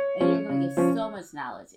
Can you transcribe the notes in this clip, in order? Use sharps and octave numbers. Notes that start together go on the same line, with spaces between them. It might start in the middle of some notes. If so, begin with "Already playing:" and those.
Already playing: C#5
F3 C#4
C#3
F3 C#4